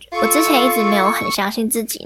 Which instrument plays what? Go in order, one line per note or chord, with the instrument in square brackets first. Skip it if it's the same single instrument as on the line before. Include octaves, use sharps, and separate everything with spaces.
[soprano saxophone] F4 [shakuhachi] A4 [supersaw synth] C#6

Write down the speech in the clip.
我之前一直没有很相信自己。